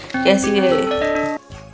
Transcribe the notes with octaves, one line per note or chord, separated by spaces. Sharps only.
C4
C4
G4
C4
A4
A4 D5
D4 D#5
D4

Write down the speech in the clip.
y así de...